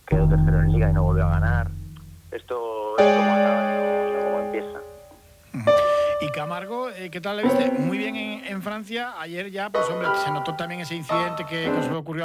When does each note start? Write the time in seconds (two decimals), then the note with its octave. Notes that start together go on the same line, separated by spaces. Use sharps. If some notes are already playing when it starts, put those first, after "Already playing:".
0.12 F1 D#3
2.98 G#3 G#4 C#5 D5 G5
5.67 D5
7.43 B3 C4 C#5
9.74 A4 B4 D#5 C#6
10.04 G4 B5 F6
11.09 D#5 A5 C#6 E6
11.64 G#3 B3 C4 D4